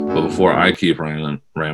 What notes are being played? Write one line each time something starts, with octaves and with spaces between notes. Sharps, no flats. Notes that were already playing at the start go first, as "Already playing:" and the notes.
Already playing: A3 D4 F#4
F#2
E2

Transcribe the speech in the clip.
But before I keep rambling,